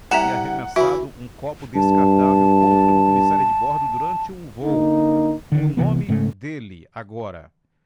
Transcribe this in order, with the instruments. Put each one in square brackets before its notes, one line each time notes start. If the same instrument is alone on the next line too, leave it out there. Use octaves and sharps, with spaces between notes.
[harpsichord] C2 G4 G#5 [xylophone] E5 A#5 E7 [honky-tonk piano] F#5
[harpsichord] E3 E4 [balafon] F#4 [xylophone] E5 B5
[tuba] G2 [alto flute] A5
[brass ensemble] D3 A#3 D#4
[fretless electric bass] D3 D#3
C2 C3 E3 B3
G#2 C#3 A3